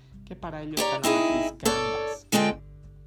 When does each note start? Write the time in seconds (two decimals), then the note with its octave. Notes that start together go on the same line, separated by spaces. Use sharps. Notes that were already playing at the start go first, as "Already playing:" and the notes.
0.77 G4 C#5 D5 A#5
1.04 C4 D#4 E4 G#4
1.65 A4 C#5 D5
2.32 D3 G#3 C4 F4 A4 G5